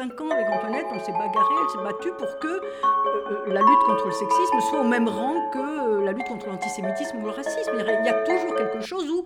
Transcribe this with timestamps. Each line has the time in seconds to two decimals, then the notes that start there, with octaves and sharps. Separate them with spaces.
0.10 B4
0.31 F#4 E5
0.52 A4 C#5 G#5
0.73 F#4 G#5
0.94 A4 C#5 G#5
1.15 F#4 A5
1.36 C#5 C#6
1.39 A4
1.57 F#4 D#6
1.78 A4 C#5
1.99 C#4
2.20 G#4 C#5
2.41 C#4 D#6
2.62 G#4 C#5
2.83 C#4 C#6
3.04 G#4 C#5
3.26 C#4
3.47 G#4 C#5
3.61 C#6
3.67 E4 B5
3.88 A4 C#5
4.09 E4
4.31 A4 B5
4.35 C#5
4.52 E4 A5
4.73 A4 C#5
4.94 E4
5.15 A4 C#5
5.36 D#4
5.57 G#4 C#5
5.78 D#4
5.99 G#4 C#5
6.20 D#4 F#5
6.41 G#4 C#5
6.62 D#4 F#5
6.83 G#4 C#5 E5
7.05 E4
7.25 A4 C#5
7.46 E4 D#5
7.67 A4 C#5 D#5
7.88 E4 E5
8.09 A4 C#5 E5
8.30 E4 F#5
8.51 A4 C#5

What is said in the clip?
ans avec Antoinette, on s'est bagarré, elle s'est battue pour que la lutte contre le sexisme soit au même rang que la lutte contre l'antisémitisme ou le racisme. Il y a toujours quelque chose où